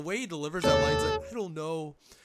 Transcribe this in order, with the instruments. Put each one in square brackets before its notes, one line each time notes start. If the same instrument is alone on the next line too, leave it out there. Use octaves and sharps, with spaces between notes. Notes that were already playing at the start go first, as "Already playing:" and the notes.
[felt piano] F1 D#2 D6 [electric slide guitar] A4 [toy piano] C#5 D5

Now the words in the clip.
way he delivers that line, he's like, "I don't know,